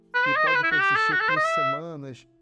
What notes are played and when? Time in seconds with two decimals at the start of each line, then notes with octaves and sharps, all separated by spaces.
0.14 B4
0.25 C5
0.36 D#5
0.47 C5
0.55 B4
0.64 E4
0.71 F#4
0.79 G4
0.96 A4
1.12 F#4
1.20 A4
1.29 C5
1.36 D#5
1.44 E5